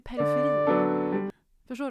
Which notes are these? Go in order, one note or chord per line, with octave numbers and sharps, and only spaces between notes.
D3 D5
F#3 B3 D4 A4
G3